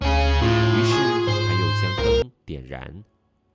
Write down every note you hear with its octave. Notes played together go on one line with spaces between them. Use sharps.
D2 C#4 G#4
A2 F4
G#4
G#2 C5
C2 A#4